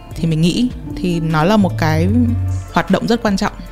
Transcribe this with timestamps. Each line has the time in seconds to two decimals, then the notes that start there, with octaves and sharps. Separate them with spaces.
0.18 D#3
0.86 D4
1.61 A2
1.92 F#2